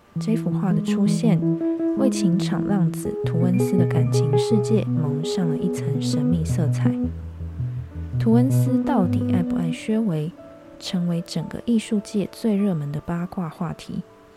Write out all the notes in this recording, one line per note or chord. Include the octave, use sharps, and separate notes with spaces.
E3
E4
E3
G#3
G#3
E3
E3
E4
E4
E4
G#3
E4
E3
E4
E3
E4
G#4
B2
B3
G#4
B2
B2
G#4
G#4
B2
B2
B3
G#4
G#4
B3
G#4
B2
B3
B3
E2
B2
B2
B3
E2
E2
E2
B2
E2
E2
B2
B2
B2
B3
B3
G#2
B3
B3